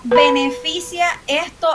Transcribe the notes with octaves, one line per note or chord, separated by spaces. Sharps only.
B4 B5